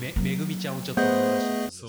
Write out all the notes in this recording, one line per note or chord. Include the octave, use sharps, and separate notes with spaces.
F#3 A#3
A3 B3 G#4 C5 D#5 F#5 G6